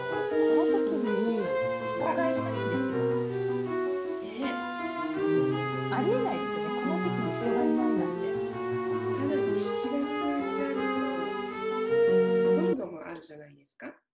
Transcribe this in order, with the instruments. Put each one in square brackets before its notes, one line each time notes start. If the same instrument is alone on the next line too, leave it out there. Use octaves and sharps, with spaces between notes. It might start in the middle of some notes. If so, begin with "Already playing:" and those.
Already playing: [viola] B4
[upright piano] G#4
[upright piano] D#4 [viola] A#4
[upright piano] D#4
C4
G#3
[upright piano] A#4 [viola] B4
[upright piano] F4
[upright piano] A3 [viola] C5
[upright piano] A#2
[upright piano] A3 [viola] C5
[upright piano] A#2
C4
A2
[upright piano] G3 [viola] B4
[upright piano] C4
[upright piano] B2 [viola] A#4
[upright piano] B3
[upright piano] B2 [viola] G4
[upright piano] B3
[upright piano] E4 [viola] F#4
[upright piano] C#4
E4
A3
[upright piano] B3 [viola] F4
[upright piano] B3
E4
D#3
[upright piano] D#3 [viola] G4
[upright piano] C3
[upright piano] C3 [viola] G#4
[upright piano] C3
G#3
C4
[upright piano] G#3 [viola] G#4
[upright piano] G#3
B3
F#3
B2
E4
[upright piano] A#3 [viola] G4
[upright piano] D#4
[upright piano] D#4 [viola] F#4
[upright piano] F3
[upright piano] A3 [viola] G4
[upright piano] A#2
[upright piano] A#2 [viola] F#4
[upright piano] A#2
A2
A2
[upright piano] A2 [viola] G4
[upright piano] G#3
[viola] G#4 [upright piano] A#4
[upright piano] B3
[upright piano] D4 [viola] G#4
[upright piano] F4
[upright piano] G3 [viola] A4
[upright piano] G3
[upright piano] C4 [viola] G#4
[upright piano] C4
G3
B3
[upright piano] G3 [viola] A4
[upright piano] B3
[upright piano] C#3 [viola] A#4
[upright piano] F#3
A#3
F#3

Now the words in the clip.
このこの時に人がいないんですよ。ね、うん、ありえないですよねこの時期に人がいないなんて。さらに7月になると、えっと、ソルドもあるじゃないですか？